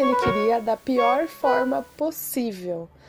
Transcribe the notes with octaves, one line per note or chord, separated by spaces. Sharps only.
C#5
B4
F#4 A#4 C#5
C#5
B4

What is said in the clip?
ele queria da pior forma possível.